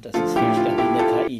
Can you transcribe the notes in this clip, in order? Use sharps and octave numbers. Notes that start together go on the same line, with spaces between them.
D3 F3 A3 F4 A4
E4 G4
F4
E4 G4
F4 A4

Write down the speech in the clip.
Das ist völlig ja. klar, wie in der KI.